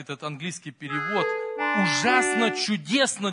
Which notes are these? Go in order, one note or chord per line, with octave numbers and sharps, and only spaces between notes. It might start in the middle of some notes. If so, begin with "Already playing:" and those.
G#4 E6 F#6
A4 B4 A5
D4 G#5 A#5 C6
D4 F#4 F#5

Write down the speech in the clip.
этот английский перевод, ужасно, чудесно,